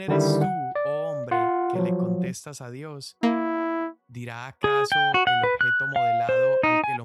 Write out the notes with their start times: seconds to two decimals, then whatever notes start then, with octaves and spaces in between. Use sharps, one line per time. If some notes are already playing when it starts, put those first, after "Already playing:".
0.08 D3 D#3 G3 E4
0.42 F#5
0.75 D5
1.31 F4 F#5
1.75 F3 F#3
3.23 A#3 E4
4.64 G#4
4.92 G5
5.14 F#4
5.27 F#5
5.44 B4
5.61 F#6
5.96 F5
6.29 C5
6.63 D#4
6.84 G#5